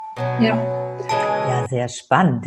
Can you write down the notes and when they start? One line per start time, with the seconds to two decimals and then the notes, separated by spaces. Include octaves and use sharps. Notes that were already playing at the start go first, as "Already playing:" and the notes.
Already playing: A5
0.17 B2 F#3 C#4
1.09 C#3 E3 G#3 A5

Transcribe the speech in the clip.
Ja, ja, sehr spannend.